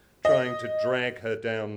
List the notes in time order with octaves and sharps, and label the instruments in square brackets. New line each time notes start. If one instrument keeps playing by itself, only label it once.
[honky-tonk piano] D#5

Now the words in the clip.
trying to drag her down